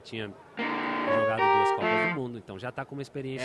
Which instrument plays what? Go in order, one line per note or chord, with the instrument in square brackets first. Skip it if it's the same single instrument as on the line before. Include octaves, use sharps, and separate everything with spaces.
[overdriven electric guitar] D3 A#3
[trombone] C#5
[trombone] G4 [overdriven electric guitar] A#4
[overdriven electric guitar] F3 [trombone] A3